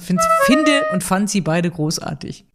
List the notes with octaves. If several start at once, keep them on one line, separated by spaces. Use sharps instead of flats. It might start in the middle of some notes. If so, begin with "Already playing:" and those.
E5
E5
C#5
D#5
D#5